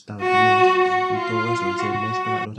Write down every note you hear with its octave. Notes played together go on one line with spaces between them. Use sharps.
F#4
F#4
F4
F#4